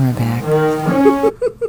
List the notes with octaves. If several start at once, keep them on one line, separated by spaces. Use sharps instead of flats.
G#2
D#3
C#4